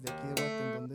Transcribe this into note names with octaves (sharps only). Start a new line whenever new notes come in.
D#2
A3